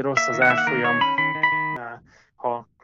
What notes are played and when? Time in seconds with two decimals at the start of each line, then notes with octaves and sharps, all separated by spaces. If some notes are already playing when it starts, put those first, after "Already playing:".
0.17 A#3 E5
0.34 D#3
0.42 F#5
0.50 A#3 E5
0.58 F#5
0.67 D#3 A#4
0.84 D#3 C#5
1.01 C#4 B5
1.18 D#3 B5
1.35 D#3
1.43 B5
1.52 D#3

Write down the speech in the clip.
rossz az árfolyam, ha